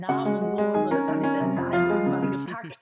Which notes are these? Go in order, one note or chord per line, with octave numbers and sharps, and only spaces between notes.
C#3 F#4 F#5
G#3
G#3
G#3
D#3 G#4 G#5
C#4 A#4 A#5
D#3
C#4
C3
F2
F3 F4 F5
G#3
C#3
C#3